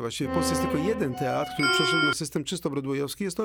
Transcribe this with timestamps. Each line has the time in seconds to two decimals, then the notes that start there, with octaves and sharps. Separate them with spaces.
0.24 E2 C4
1.14 F#5
1.59 F4 F#4 F6 C#7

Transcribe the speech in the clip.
Właściwie w Polsce jest tylko jeden teatr, który przeszedł na system czysto broadwayowski, jest to